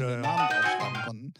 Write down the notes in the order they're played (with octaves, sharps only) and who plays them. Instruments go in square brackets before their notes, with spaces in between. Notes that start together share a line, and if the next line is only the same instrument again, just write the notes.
[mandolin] D5 A5
F#5 D#6
D#5 G5
C4 F#4 G#5
D#5 C6
G5 F6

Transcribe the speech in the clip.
Ja, ihren ja. Namen draufschreiben Genau. konnten.